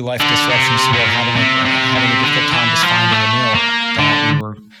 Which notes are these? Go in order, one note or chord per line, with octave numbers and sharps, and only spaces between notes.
D3
C3
A#2
C3
C3
C3
D3
E3
F3
A3
A#3
D3